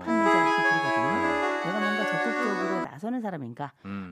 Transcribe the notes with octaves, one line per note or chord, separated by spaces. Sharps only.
E4
G#4
G#5
C#5
E4
G#4
D4
F#4
F#5
C#5
D4
F#4
B3
E4